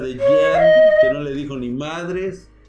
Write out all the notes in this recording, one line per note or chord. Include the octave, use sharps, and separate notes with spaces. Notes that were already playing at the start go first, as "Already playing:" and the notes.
C#5
F5
D#5